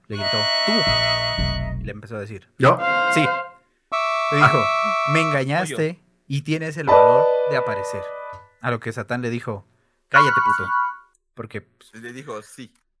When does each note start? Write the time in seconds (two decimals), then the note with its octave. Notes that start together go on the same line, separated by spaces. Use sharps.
0.19 D#5 E5 A#5 C#6 F#6
0.87 A#1
1.38 F1 B1
2.81 C5 F5
3.92 E5 C#6 D6 E6
6.88 B4 D5 D#5 A5 B5
10.14 B5 C#6 F6 F#6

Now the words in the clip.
Le gritó, tú. Y le empezó a decir, ¿Yo? sí. Le dijo, me engañaste y tienes el valor de aparecer. A lo que Satán le dijo, cállate puto. Sí. Porque, pues, Le dijo sí.